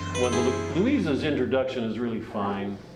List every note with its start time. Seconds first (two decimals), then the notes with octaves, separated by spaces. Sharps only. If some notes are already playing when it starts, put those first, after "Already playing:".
Already playing: F#2 E3 B3 D4
0.15 B4
0.23 A4
0.33 E4 G#4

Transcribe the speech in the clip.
one to look. Louise's introduction is really fine.